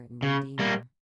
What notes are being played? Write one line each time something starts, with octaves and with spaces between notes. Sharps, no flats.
C#3
G3 A#3